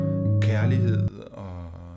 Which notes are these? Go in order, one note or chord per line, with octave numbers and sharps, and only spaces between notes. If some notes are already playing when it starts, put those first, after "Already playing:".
Already playing: G#2 D#3 F#3 C#4 C#5
G#2
D#3 F#3